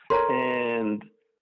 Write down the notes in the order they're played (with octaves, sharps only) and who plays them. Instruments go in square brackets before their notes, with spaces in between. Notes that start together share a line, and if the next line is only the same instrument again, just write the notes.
[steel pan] A4 A#4 C#5 [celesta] A#5 C6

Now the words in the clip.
and